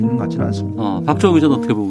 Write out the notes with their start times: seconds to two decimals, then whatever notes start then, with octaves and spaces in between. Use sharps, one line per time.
0.03 A#3
0.20 E3
0.39 G2
0.57 D#4
0.75 A#3
0.93 E3
1.11 G2
1.29 D#4
1.48 A#3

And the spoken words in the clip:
있는 것 같지는 않습니다. 어, 박정우 기자는 어떻게 보고